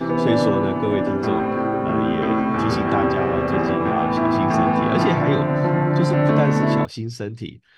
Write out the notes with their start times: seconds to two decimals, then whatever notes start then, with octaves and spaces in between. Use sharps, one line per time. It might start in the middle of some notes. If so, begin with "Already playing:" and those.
Already playing: C3 E3
0.09 B3
0.26 D4
0.41 E3
0.58 C3
0.75 B3
0.91 D4
1.07 G3
1.23 A2
1.40 C4
1.56 A2
1.72 G3
1.89 A2
2.06 C4
2.22 A2
2.38 C3
2.54 E2
2.70 G3
2.87 E2
3.03 C3
3.19 E2
3.35 G3
3.52 E2
3.68 E3
3.85 A2
4.02 B3
4.17 E4
4.33 E3
4.50 A2
4.66 B3
4.83 E4
5.00 F3
5.15 D3
5.32 C4
5.48 D3
5.64 F3
5.81 D3
5.97 C4
6.13 D3
6.29 A3
6.46 B2
6.62 E4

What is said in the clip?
所以说呢，各位听众，呃，也提醒大家哦，最近要小心身体。而且还有，就是不但是小心身体，